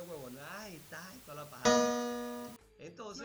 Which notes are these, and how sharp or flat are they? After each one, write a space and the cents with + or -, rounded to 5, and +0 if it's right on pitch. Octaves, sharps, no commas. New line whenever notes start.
B3 -40 D#5 +0